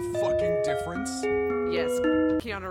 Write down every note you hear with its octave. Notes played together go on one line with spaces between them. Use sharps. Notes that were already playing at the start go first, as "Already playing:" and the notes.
Already playing: F4
D#5
G#4
F5
C4
G#4
B3
B4
D#4